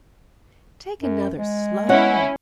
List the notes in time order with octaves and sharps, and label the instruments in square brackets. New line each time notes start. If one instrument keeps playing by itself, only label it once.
[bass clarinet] F#2
G#3
[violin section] C#4 E4 [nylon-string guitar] C#5 F#5